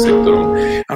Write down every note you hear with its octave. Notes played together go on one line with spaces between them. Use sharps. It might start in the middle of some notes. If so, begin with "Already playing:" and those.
Already playing: A#3
G#4
G#4